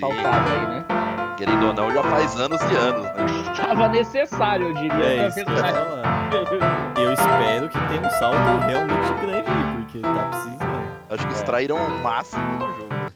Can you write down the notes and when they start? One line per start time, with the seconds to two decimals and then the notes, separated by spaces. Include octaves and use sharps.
0.10 A4
0.18 G4
0.24 F4
0.32 F1 F2 D3 E4
0.46 D4
0.55 F4
0.61 E4
0.89 G1 G2 F3 A3
1.18 F4
1.47 B1 A2 E3 A3
1.82 G4
1.90 A4
1.97 C5
2.03 B1 A2 E3 A3 B4
2.18 C5
2.51 E5
2.60 E1 E2 D3 G3 D5
2.75 C5
2.89 D5
3.04 E5
3.18 F2 E3 G3 E5
3.46 F4
3.59 G4
3.72 D2 C3 F3 A3 F4
4.32 B1 B2 G3
4.61 B4
4.76 F5
4.89 D2 D3 A3 E5
5.03 D5
5.17 F5
5.47 E2 D3 G3
5.69 D5
5.75 E5
6.03 G1 F2 D3 A3
6.32 D5
6.46 D5
6.60 E1 E2 D3 F3 E5
6.96 D5
7.06 E5
7.18 E1 E2 C3 G3 F5
7.28 E5
7.32 F5
7.46 E5
7.74 F1 E2 D3
8.04 F5
8.12 E5
8.22 F5
8.32 B1 B2 G3 D5
8.47 F5
8.61 E5
8.75 G4
8.89 F1 E2 C3 E3 G3 E4
9.03 F4
9.17 A4
9.33 E5
9.46 D2 D3 A3 G4
10.03 E2 C3 E3 E4
10.18 E4
10.32 F4
10.60 G1 F2 D3 G4
11.18 F2 D3 G3
11.75 F2 C3 E3 G3 A4
11.89 B4
12.33 E2 B2 A3
12.61 C5
12.91 D3 G3